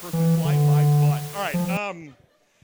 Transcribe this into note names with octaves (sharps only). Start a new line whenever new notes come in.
E3
D3
F3